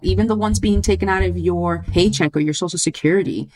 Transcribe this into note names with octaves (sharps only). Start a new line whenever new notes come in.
F#2
G2
F#2
F2
E2
E2
F2
F#2
B2
C#3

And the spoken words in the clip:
Even the ones being taken out of your paycheck or your social security.